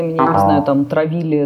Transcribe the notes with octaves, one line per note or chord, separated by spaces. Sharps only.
C3
E3
G2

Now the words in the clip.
меня, не знаю, там травили,